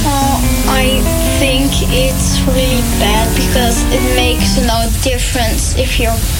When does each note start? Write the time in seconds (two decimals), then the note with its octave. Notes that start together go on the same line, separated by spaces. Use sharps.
0.22 B2
0.43 C4
0.64 G#3
0.84 B2
1.06 E4
1.26 C4
1.46 C#3
1.68 F#2
1.89 C#3
2.09 F#2
2.30 C#3
2.51 C#3
2.72 A#3
2.93 F#3
3.14 D3
3.35 F#3
3.55 A#3
3.77 D4
3.97 F#4
4.18 D#4
4.39 G3